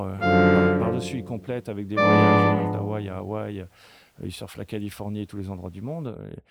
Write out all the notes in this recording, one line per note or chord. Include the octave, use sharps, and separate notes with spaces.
F#2 D3 F3 F5
G#2 F3 G#3 B3 D4 D5